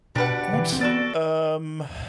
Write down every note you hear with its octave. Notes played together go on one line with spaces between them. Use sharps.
B2 D4 G4 B4 F#5
D3
E3
C4
B3 F#4 A4 D5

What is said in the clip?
Gut, ähm,